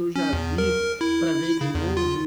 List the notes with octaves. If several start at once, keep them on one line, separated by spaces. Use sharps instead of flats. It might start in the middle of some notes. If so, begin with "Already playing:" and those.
C#4
E2
A#4
E4
C#3
E2
F4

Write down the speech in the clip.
eu já vi para ver de novo.